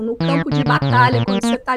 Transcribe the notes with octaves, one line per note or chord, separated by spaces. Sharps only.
E3
D3
D3
C#3
A#2
B2
A#2
G3
A#3